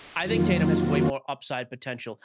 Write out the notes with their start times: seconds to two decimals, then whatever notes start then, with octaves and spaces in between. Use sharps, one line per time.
0.23 F2 D#3 F#3 A#3 F4
0.76 F#4